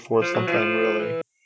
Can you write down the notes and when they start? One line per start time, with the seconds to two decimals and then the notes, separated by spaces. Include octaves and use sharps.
0.21 F3
0.34 F#3
0.47 F3
0.99 E3